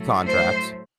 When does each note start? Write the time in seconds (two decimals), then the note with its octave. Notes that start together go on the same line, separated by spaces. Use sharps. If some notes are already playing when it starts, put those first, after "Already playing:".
Already playing: A2 F#3 A3
0.27 C5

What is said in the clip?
contracts,